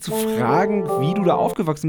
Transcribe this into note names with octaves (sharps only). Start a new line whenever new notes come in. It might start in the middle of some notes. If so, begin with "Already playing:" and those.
A3 A4 E5 A5
G3 A4 E5 A5
F3 G4 D5 G5 D6
A4 C5 F5 A5 C6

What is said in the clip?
zu fragen, wie du da aufgewachsen